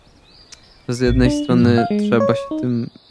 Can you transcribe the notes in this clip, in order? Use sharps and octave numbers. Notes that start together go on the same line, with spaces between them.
A1
D4
F3
G#2
F5
G#3
C#5
D#4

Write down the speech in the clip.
z jednej strony trzeba się tym